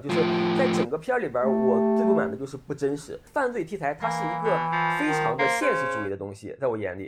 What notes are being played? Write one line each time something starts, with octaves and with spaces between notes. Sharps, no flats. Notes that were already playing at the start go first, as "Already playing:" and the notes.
A2 F3
A3 G4
E3 A#3
B2
F3
D#3
A#3 C5
C#3 C5